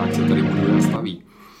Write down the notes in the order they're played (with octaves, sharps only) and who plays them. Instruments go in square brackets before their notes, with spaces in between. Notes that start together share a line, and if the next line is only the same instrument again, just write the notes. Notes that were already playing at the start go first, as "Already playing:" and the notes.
Already playing: [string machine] G#2 D#3 F#3 A#3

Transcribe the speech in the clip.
ať se tady buduje a staví.